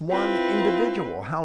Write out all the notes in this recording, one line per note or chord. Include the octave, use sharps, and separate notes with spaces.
C4 E4 F4 B4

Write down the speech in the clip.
one individual how